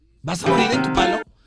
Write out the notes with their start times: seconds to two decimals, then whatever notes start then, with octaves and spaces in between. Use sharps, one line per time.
0.46 C#3 E3 G3 G4 B4
0.58 F#4 G5
0.72 C3 D#3 G4
0.97 D#4 F4 A4 F5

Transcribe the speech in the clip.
¿Vas a morir en tu palo?